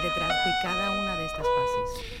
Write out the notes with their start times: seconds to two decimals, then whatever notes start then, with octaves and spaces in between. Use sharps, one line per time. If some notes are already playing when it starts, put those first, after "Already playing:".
Already playing: D#5
0.30 F#5
0.67 D#5
1.42 B4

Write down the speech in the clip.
detrás de cada una de estas fases.